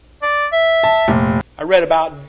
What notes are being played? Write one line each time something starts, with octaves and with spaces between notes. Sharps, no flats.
D5
E5
A5
F1 A#2